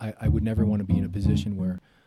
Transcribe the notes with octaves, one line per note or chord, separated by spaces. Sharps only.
F1 D#2 D3
F#2 D#3 G#3
F#1 F#2 F3 B3
F1 F2 D3 G#3
F#3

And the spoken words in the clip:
i i would never want to be in a position where